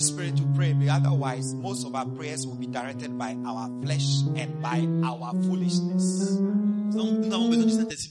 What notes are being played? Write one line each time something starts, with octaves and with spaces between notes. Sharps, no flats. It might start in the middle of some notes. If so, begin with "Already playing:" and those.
Already playing: D3
C#3
C3
B2
C3
B2
B2
C#3
D#3
E3
F#3
F3
F#3
G3
G#3
A3
A#3
A3